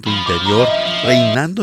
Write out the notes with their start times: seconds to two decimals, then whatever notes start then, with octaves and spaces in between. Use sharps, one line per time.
0.06 F3 B5
0.26 D6
0.46 A#5
0.57 D#5
0.66 E5
0.85 F3
1.05 E5